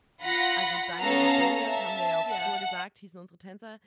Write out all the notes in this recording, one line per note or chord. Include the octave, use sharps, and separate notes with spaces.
F4 F#5 B5 A#6
B3 C#4 A4 F5 A#5
E5 A5
F#5